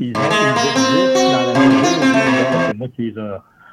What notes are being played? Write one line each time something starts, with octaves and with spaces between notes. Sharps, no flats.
G#2
G#3
A#3
C4
F#4
C3
G#2
F4
C4
A3
B2
E2